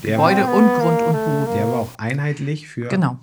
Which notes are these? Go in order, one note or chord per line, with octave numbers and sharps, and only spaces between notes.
C4
B3
A#3
A3
A#3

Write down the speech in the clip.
Der Gebäude auch, und Grund und Boden. Der war auch einheitlich für genau.